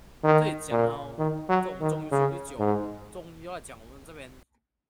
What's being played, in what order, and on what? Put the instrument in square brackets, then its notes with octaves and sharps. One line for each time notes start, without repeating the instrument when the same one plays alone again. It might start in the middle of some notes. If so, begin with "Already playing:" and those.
[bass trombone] D#3
A#2
D#3
F#3
D#3
C#3
G#2